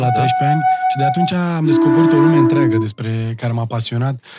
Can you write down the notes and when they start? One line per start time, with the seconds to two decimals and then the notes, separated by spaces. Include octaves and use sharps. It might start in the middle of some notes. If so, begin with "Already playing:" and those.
0.02 F#5
1.64 D4 E4